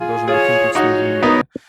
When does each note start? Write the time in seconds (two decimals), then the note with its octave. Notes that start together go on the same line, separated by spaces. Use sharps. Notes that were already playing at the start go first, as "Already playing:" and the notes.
Already playing: F4 G#4 G#5
0.28 F4 G#4 C#5
0.75 D#4 F#4 C#5
1.22 B3 D#4 A#4